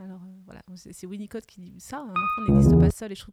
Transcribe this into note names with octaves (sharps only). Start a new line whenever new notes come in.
D#6
C#2
E2